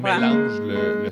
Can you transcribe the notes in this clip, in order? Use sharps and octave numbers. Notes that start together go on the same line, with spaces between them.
A#3
G#3
G#3